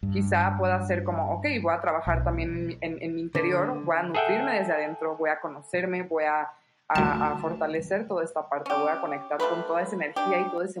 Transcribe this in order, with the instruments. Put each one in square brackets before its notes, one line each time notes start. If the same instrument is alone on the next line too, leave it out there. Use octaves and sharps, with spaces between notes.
[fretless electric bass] G2
B1
[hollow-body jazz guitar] D3
[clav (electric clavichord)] G#4 A4 E5 F#5 G5
[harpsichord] D2 A5
[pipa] C#4 G4
G3 A3 F4 B4
D4 G4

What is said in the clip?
Quizá pueda ser como, ok, voy a trabajar también en mi interior, voy a nutrirme desde adentro, voy a conocerme, voy a a, fortalecer toda esta parte, voy a conectar con toda esa energía y todo ese